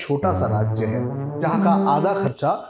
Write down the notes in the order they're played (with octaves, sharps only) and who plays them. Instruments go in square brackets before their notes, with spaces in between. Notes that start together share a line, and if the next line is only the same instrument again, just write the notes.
[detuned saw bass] G2
F#2
A2
A2
A2
B2
C#3
D3
E3
A3
G3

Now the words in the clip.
छोटा सा राज्य है, जहाँ का आधा खर्चा